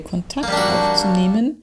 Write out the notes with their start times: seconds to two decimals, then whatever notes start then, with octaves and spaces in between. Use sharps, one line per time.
0.43 A#3
0.48 G3
0.53 D4
0.57 F#4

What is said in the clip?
Kontakt aufzunehmen